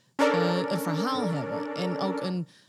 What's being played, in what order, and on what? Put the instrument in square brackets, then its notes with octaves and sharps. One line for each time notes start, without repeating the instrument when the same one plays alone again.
[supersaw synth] C#4 D4 A4 A#4 D5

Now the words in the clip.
uh, een verhaal hebben. En ook een,